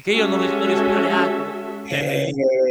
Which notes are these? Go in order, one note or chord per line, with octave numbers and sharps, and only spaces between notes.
G#3 C#4 F#4 G4 A4 E5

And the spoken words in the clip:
Che io non, non respiro neanche. Eh,